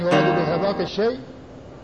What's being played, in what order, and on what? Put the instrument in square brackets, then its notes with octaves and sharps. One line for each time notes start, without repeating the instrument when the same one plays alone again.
[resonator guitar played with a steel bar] F2 D#3 G3 A#3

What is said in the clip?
يراد بها باقي الشيء